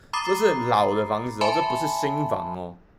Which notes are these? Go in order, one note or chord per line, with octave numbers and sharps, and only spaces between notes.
A#5 B5 D6 D#6 A6 C7
E5 G#5 A5 B5 C6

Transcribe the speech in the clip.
这是老的房子哦，这不是新房哦，